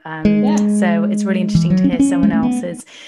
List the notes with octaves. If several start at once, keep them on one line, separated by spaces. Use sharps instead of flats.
G#3
E3
F#3
C#4
B3
C#4
G#3
A3
B3